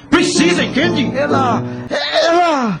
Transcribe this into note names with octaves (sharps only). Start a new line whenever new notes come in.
D3
F3 G#3 C#4 F4
B1
A#2 F3 A3
B1
A2 F#3 B3
B2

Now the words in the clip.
Precisa, entende? Ela. Ela.